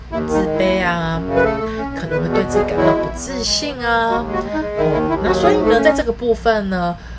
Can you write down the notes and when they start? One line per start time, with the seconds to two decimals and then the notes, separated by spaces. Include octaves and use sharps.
0.11 D#2 E4
0.28 D#3
0.34 D#4
0.45 G#3
0.55 E4
0.61 D#2
0.78 F#2
0.94 F#2
1.12 F#2
1.27 C#3
1.36 B4
1.44 A3 A4
1.60 A3
1.78 C#4
1.95 E3
2.10 E2 B4
2.27 B2
2.33 A4
2.43 E2
2.55 G#4
2.61 G#3
2.77 F#3 E4
2.94 B2
3.11 E2
3.27 F#3
3.44 G#3
3.61 B3
3.76 B3
3.93 G#3
4.10 D#2 F#4
4.27 G#3
4.33 F#4
4.44 G#3
4.54 D#4
4.60 G#3
4.77 D#3 E4
4.93 D#2 E4
5.09 D#2 E4
5.26 F#3 F#4
5.43 G#2 G#4
5.59 A3
5.66 A4
5.77 C#4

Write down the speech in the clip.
自卑啊，可能会对自己感到不自信啊，哦，那所以呢，在这个部分呢，